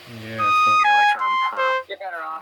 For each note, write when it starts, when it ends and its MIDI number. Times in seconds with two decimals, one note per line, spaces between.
0.40 0.84 87
0.84 1.11 80
1.21 1.49 84
1.58 1.78 72